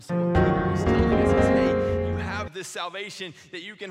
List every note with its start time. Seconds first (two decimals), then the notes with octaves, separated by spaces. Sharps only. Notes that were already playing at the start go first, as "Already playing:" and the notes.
0.09 F3
0.35 F#2 D#3 F#3
0.81 G#3
0.86 F#2 F#3 A#3
0.98 F2
1.12 F#2 G#3 C4
1.24 F2
1.29 A#3
1.37 F#2 G#3 C4
1.88 F2